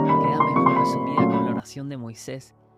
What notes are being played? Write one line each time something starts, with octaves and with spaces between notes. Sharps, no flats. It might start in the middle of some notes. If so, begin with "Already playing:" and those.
Already playing: D#3 G3 A#3 C#4 A#5
B5
B5
C6
C3 F3 A#3 C#6
C6
B5
A#2 F#3 A3 C#4 C6
B5